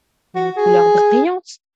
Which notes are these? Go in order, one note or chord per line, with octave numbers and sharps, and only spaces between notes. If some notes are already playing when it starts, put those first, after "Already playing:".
F#4
G#4